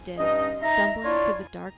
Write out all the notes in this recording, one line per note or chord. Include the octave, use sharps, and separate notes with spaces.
G2 C#4 D#4 D#5
D#4 E5 A#5
D4 E4 F4 C#5 D5